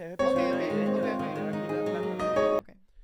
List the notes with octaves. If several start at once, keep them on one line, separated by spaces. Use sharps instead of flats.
C4 C#5
F4
D#3
G#3
C4
F4
D#3
G#3
D#4
G#4
F#3
A#3
D#4 D#5
G#4 C#5